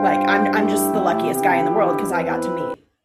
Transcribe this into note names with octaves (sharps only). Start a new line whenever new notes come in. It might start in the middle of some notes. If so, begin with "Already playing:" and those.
Already playing: G2 F4 C5 G5
A3 E4 G4
F2
G2
A2
B2
C3 B3 E4 G4
D3
C3
D3
F3
E3
D3
G2
F2 C4 E4 B4
E2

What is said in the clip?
like I'm I'm just the luckiest guy in the world because I got to meet